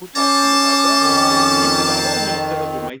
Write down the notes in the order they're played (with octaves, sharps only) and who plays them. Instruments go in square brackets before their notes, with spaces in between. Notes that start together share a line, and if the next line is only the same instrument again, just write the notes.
[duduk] C#4 [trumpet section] C5 A5 [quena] D6
[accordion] F2 D#3